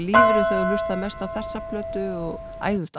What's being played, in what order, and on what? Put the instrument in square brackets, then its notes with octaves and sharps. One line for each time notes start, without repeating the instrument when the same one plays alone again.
[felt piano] E5 C6 F#6